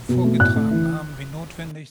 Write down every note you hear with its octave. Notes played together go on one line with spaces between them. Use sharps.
B2
A3
A2 F#6
A3
E3